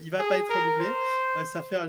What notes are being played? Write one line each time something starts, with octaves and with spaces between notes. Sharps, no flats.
G#4
A#4
C5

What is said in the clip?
il va pas être redoublé. ça fait un